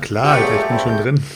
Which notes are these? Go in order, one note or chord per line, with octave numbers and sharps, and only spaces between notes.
A3 B3 C4 G4
A#2 F#3 G#3
A#2 C4 E4
G#3 G6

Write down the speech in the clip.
klar, Alter, ich bin schon drin.